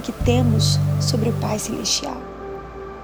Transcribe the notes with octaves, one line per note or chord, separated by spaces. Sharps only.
G2 D3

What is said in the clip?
que temos sobre o Pai Celestial.